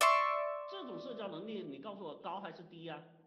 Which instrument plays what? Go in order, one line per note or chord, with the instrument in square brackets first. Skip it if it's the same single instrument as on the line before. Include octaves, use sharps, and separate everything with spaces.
[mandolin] D5 E5 C6 C#6